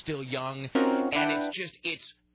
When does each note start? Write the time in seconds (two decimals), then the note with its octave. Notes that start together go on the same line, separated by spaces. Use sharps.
0.75 C4 C#4 D#4 F4 F#4 A#4
1.15 D4 E4 B4 F#5 G5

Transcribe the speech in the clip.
still young, and it's just it's